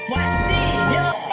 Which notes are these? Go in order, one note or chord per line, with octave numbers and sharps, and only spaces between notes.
F2 F4
F#1
F#1
C#3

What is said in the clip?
Watch this! Yeah.